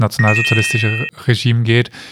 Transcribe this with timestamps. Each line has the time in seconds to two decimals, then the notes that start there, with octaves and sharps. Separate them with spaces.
0.19 A#6
0.28 D#7
0.36 E7
0.45 G7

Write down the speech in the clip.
nationalsozialistische Regime geht,